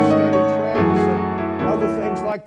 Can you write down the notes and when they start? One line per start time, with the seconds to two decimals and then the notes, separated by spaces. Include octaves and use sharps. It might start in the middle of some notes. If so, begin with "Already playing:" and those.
Already playing: G#2 D#3 A3 C#4 F#5
0.10 D#5
0.33 C#5
0.75 F#2 E3 A3 G#4
0.89 F#4
0.96 G#4
1.17 F#4
1.38 E4
1.59 D#2 D#3 A3 C#4 E4
1.81 E4
2.03 F#4